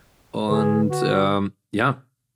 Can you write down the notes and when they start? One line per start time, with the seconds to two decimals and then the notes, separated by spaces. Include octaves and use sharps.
0.48 D3 G#4 B4
0.89 F#4